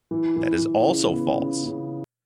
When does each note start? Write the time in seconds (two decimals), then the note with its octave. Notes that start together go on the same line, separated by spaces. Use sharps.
0.11 E3
0.36 E3
0.62 E3
0.88 C#3
1.14 B3
1.39 C#3
1.65 C#3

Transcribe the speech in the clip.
That is also false.